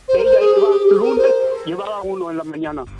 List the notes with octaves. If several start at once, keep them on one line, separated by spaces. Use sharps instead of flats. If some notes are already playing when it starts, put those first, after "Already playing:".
C5
A#4
C5
G#4
G4
G4
G#4
A#4
C5